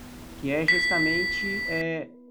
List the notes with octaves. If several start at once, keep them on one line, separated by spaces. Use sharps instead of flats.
B6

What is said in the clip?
que é justamente é,